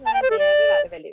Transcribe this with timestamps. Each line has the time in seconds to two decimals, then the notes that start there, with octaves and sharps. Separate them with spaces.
0.06 A5
0.14 G5
0.22 C5
0.31 A4
0.39 D5